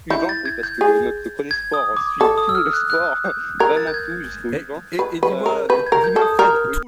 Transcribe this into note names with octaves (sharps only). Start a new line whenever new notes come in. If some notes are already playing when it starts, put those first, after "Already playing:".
E4 G6
A6
G#6
G6
G#4
G#6
D#6
D6
A4 D6
D#6
E6
F6
F#6
F#6
G6
A#4 G#6
A6
G6
G#6
G#6
B4
B4
A#4
B4 G6
G#6
A#4
G6
A4
D#6
A#4 F6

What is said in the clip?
U20. Oui, parce que le, notre chronique sport suit tout le sport, vraiment tout jusqu'au Et, U20. et- et dis-moi, Euh, donc- dis-moi Fred, tout